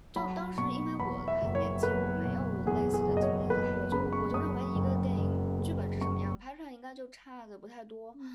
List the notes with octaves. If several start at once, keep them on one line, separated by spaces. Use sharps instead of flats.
F#3 B5
B2 C#6
E2 B5
E5
F#1
C#5
F#3 B4
B2
E2 G#4
G#4
F#1
D#5
C#5
F#1 B4
C#3 B5
C#6
F#2 D#6
F#1
F#1
C#3
F#2 C#6